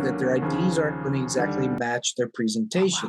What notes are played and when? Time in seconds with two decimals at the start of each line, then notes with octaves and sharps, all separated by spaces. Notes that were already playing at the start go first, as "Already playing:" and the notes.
Already playing: D#2 D3 F#3 A#3 C#4
0.42 D#2 C#3 F3
1.36 D#2 D3 G3